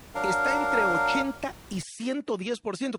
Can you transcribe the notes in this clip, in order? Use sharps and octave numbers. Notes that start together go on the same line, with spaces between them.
F#3 D4 A#4 F5